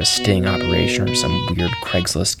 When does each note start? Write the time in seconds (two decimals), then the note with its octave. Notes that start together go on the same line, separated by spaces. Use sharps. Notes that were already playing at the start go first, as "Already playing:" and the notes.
Already playing: F#4
0.17 B2
0.47 A#4
1.07 B4
1.59 G#4
1.67 A#4
1.87 F#4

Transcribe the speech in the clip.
a sting operation or some weird Craigslist